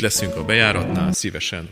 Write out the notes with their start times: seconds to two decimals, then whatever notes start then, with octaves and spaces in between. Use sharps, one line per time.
0.16 A3 C#5
0.39 A#4
0.60 C#3 E4 A4 G5
0.73 G2 C#3 B3 C4 C#5
0.89 B2 D#3 F3 F#3 E4 F#4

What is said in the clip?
leszünk a bejáratnál, szívesen